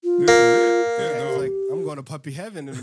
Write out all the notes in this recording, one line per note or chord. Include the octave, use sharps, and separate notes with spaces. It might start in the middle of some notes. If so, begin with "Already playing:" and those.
F4
A#3
G4